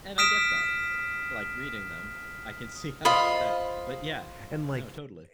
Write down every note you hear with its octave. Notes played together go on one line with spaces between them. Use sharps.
D#6 F6 B6 D7 E7
F4 C5 D#5 B5